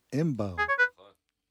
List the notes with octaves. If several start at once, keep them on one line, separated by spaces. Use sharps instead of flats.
G#4
C#5
B4